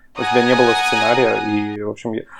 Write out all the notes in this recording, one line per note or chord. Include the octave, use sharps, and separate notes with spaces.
F#5 G#5 A#5 D#6